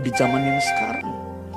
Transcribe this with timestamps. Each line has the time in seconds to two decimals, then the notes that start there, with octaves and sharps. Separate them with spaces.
0.13 G5
0.20 F5
0.66 G5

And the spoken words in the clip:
di zaman yang sekarang?